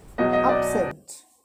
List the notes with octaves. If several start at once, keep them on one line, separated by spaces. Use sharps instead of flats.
E2 B2 F#3 D#5
D#5
D5